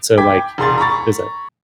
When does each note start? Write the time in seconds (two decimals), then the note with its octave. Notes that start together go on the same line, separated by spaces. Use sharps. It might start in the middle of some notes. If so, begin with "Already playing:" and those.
0.17 G5 D6 G#6 B6
0.58 E1 G#4 C6 A6
0.78 A#5 B5 C#6 A6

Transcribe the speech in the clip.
So, like, what is that?